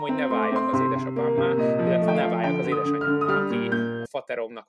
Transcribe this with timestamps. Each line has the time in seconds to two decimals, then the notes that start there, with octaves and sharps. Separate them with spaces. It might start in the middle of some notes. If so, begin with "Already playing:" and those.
Already playing: A#5
0.09 C4
0.30 A3 C6
0.42 D6
0.52 C4 C6
0.73 C3 C6
0.94 C3
1.16 A#3
1.37 C3
1.58 A#2 D#5
1.79 F3
1.87 D#5
2.02 A3
2.08 G5
2.15 F5
2.22 F3
2.44 D3 G5
2.64 D3
2.72 D#6
2.86 D3
3.01 F6
3.07 D3
3.21 D#6
3.28 G3 F6
3.50 A#2
3.72 A#2 G6